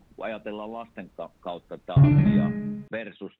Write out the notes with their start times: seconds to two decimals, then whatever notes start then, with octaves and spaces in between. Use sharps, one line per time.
1.96 C#3
2.04 D4
2.11 D3
2.18 F#3
2.26 G#3